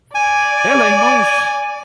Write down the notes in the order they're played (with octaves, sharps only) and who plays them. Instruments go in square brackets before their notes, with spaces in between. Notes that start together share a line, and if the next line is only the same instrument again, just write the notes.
[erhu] D5 [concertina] G#5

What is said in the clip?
Ela, irmãos,